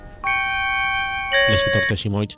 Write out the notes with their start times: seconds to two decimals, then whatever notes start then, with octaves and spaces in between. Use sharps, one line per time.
0.24 G5 C#6 C#7
1.32 C#5 G#6 A#6 F#7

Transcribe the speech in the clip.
El escritor Tessie